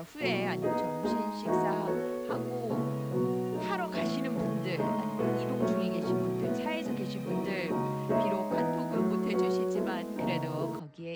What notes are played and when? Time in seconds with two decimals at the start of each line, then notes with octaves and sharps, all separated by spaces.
0.20 B2 F#3 A3 E4 A4
0.62 B3 D#4 G#4 D#5
1.03 G#3 D#4 G#4 D#5
1.45 E3 A3 D#4 F#4
1.87 B3 F#4 A4 C#5
2.28 B2 A3 E4 G#4 B4
2.70 C#3 G#3 B3 E4 A4
3.11 B2 F#3 B3 F#4
3.52 F#3 A3 D#4 G#4
3.94 A2 E3 B3 E4
4.36 C#3 E3 A3
4.77 A2 G#3 D#4 A4
5.19 B2 G#3 B3 E4 A4
5.60 A2 F#3 A3 C#4
6.02 B2 F#3 A3 C#4 E4
6.43 A2 G#3 B3 E4
6.84 C#3 G#3 B3
7.26 D#3 F#3 B3 E4
7.67 C#3 G#3 D#4 F#4
8.09 G#3 D#4 G#4 C#5 E5
8.50 E3 B3 D#4
8.91 A2 F#3 A3
9.33 F#3 C#4 F#4 B4
9.75 G#3 B3 E4 A4
10.16 C#3 E3 B3 D#4
10.57 D#3 A3 E4 G#4